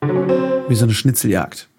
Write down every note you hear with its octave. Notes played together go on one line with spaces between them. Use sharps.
D3
F#3
C#4
F#3
C4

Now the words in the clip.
Wie so eine Schnitzeljagd.